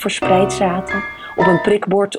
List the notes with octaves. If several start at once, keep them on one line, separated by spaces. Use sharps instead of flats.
C2 F#4 D5 D#6 E7
D6 G#6 C7
A#4 D#5 E5 A#5 B5 A6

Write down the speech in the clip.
verspreid zaten, op een prikbord